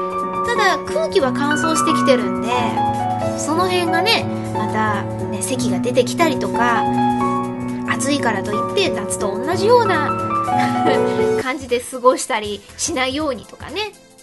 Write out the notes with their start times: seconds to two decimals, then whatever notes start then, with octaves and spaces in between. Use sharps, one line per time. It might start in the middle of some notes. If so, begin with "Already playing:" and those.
Already playing: F#3 D6
0.12 D6
0.23 F#3
0.33 D6
0.56 F#3 C#6
0.89 F#3
1.23 B2
1.51 F#3 F#6
1.64 E6
1.76 D6
1.89 B2 C#6
2.22 F#3
2.52 B5
2.55 A2 A5
2.77 G#5
2.88 A2
3.00 F#5
3.21 A2 E5
3.55 F#3
3.87 F#3 F#5
4.22 A2
4.54 F#3 A5
4.87 A2
5.21 F#3
5.54 B2
5.87 B2
6.21 F#3
6.54 F#3 A5
6.76 G#5
6.87 B2
6.98 G#5
7.21 F#3 C#6
7.54 B2
7.87 A2
8.19 F#3
8.53 F#3 D6
8.86 F#3
9.20 F#3
9.52 A2
9.85 F#3 E6
10.08 E6
10.19 A2
10.30 D6
10.48 F#5
10.52 B2 G#5
10.75 F#5
10.86 F#3 A4
10.96 B4
11.18 F#3 A4